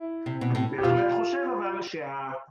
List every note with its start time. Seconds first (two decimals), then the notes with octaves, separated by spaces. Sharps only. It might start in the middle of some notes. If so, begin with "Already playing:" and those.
Already playing: E4
0.26 C3
0.41 B2
0.55 A2
0.78 G4
0.83 B2 F4